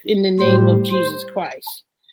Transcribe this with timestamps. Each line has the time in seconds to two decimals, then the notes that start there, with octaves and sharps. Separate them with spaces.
0.39 A2 G3 C5
0.91 C5